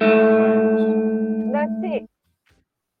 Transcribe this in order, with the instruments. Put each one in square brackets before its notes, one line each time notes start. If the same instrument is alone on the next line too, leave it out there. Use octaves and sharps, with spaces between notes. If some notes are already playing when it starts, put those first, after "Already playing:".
[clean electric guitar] G#2 A3